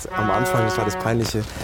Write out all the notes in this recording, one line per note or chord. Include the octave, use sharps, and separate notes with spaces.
F#3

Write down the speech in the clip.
am Anfang, das war das Peinliche,